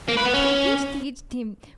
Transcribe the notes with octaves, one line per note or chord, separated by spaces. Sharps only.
A#3
B4
B3
C#4